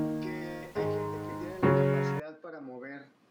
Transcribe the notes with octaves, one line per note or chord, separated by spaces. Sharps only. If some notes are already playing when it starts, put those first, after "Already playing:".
Already playing: D#3 A#3 D#4
G#2 D#3 G#3
C#3 F#3 C#4